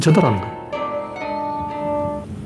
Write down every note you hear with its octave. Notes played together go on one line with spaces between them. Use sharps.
A4
A#2 F#3 A3 C4 D#4
A#2 F#3 A3 C4 D#4 D5
F#5
A#2 A3 D4 D#5
A#2 A3 D4